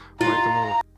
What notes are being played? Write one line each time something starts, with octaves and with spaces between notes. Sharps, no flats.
F4 A#5